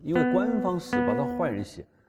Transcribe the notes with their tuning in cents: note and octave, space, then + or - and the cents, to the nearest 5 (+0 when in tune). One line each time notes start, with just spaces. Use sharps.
B3 +15
B3 -20